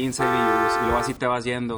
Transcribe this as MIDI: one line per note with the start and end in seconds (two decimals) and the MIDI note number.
0.19 1.06 65
0.19 1.06 67
0.19 1.06 69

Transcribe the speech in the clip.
15 IBUs. Y luego así te vas yendo.